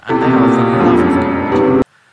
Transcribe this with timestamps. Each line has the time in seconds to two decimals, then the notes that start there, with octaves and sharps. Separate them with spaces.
0.09 C3 C4 E4 A4
0.21 B2
0.34 A#2
0.73 F#2
0.80 F2 G#3 B3 D4 F4 A4
0.99 F#2
1.16 F#2
1.52 C3 G#3 C4 D#4 G4 B4
1.64 C#3